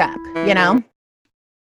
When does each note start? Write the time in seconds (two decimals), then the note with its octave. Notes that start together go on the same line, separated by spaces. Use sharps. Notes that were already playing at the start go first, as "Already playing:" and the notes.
Already playing: E4
0.35 E3
0.57 D#3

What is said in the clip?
up, you know?